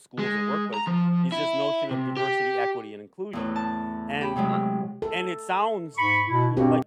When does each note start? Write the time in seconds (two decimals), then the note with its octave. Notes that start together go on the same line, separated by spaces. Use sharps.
0.19 G#3
0.74 A#5
0.87 F3
1.32 E4
1.91 C3
2.17 G4
3.33 E2 A2 B4
3.56 A5
4.21 G4 B5
4.36 A2 C3 F#3 G#3
5.02 A4
5.97 G#2 B5 C#6
6.29 B2 E4
6.57 G2 B2 C4 G4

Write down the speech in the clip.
schools and workplace is this notion of diversity, equity, and inclusion, and Wow. and it sounds you know like